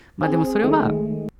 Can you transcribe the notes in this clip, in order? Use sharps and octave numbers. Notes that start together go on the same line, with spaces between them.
C4 G#4
D#3 G#3 A3